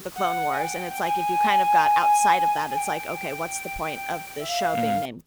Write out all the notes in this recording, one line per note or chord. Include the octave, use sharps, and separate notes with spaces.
F#5
G#5
G5
G5
G#5
G#5
G5
E5
F5